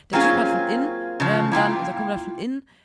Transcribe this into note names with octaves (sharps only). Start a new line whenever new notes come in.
F#3 A#3 C4 C#4 F4 G#4
C#3 F3
A#3 E4 F4 G5